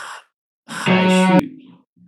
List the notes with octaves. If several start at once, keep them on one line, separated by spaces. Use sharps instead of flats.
F#3